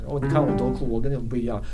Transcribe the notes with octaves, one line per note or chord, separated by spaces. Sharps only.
C#3
E3
D3
G3